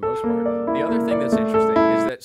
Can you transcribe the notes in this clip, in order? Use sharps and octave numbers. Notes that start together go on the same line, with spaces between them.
A4
A#3
D5
E4
A#3
D5
A3
A4
E4